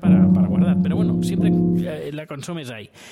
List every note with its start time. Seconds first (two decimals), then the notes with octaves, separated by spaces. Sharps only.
0.04 G#1 F#2 F3
0.48 G#1 F#2 F3
0.93 A#1 G#2 F3 B3 F4
1.38 A#1 G#2 F3 B3 F4